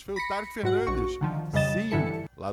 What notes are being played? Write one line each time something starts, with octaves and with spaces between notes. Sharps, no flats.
B5 A#6 B6 C#7
G#2 F#4 F#5
A#1 F#4 C#6
D3 D#3 F3
F2 C#3 G3 D#5 A6 E7
G2 D3 E3 E4 A4 C#7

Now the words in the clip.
foi o Tarek Fernandes. Sim, lá